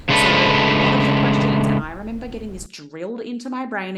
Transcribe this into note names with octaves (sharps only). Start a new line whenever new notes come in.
C#3 G#3 A3 D4 A4 B4